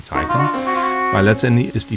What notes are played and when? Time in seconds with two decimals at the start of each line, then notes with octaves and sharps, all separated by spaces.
0.15 D#4 F#4
0.29 F4
0.34 D4 F#4
0.45 F4
0.54 C4
0.67 F#4
0.76 F4
0.84 F#4
1.21 C4
1.31 C#4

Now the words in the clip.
zeichnen, weil letztendlich ist die